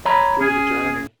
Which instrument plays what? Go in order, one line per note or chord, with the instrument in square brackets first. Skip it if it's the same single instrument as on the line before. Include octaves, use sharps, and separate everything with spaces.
[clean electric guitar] C#5 A#5 B5
[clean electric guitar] C#4 [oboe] G#4